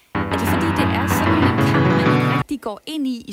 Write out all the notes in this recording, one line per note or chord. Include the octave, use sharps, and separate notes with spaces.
E2 G2
F#2
E2 G2
F#2 A2
E2 G2
F#2 A2
G2 B2
A2 C#3
C#3 E3
F#3
C#3 E3
B2 D3